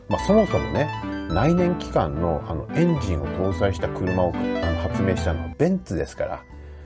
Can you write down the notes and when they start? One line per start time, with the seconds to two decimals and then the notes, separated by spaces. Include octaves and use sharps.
0.11 A5
0.19 B1 B5
0.29 D6
0.38 B5
0.47 A2 A3 D6
0.57 B5
0.75 A2 A5
0.88 A5
0.93 B5
1.02 G3 D4
1.12 G6
1.30 A1 E6
1.57 G2 D3 A3 D4
1.85 B1
2.13 B2 A3
2.41 A2
2.69 G3 B3 G5
2.81 A5
2.89 B5
2.96 E2 D6
3.24 E3 A3 D4
3.44 D6
3.51 E2 B5
3.79 D3 G3
4.07 A2 A5
4.34 G3 B3 D4
4.44 B4
4.55 E5
4.62 E2 D5
4.90 B2 A3
5.17 E2 G5